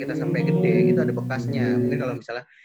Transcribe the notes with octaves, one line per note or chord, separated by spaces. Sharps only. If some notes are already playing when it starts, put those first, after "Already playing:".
Already playing: C#3
D#3
F3
A#3
F#3
B2
A#2
C#3
B2
C#3